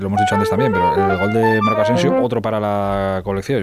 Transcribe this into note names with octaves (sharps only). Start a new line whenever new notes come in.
F#5
A4
A4
A#4
G4
F5
A5
D6
D#4
F3
C4